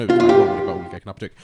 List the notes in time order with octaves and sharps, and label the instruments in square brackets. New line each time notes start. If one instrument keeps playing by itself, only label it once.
[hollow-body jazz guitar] F4
F4
G4